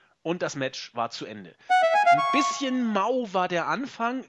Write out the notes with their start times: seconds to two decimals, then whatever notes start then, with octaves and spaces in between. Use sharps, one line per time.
1.70 F#5
1.82 E5
1.94 G#5
2.06 F5
2.18 C#6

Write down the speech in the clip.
und das Match war zu Ende. Ein bisschen mau war der Anfang.